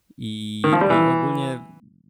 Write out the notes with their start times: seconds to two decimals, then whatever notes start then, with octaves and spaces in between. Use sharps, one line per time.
0.64 D#3
0.73 F3
0.81 G3
0.90 E3